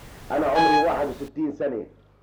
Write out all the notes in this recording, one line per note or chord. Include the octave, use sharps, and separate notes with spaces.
G#5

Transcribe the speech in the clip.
أنا عمري 61 سنه